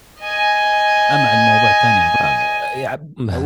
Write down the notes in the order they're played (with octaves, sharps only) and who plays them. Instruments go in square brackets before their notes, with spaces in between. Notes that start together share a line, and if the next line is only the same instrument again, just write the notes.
[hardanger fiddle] D#5 G#5